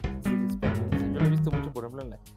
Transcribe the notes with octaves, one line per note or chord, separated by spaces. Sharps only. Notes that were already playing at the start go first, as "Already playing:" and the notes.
C2
G3 B3
F#2 A2 C3 G#3
C#2 G2 C#3 C#4
D2 D#3 F#3
D2 C#3